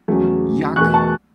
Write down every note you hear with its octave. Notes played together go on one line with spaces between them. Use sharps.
E2 C#3 F#3 A3
E2 B2 A3 C#6 F#6
A5 C#6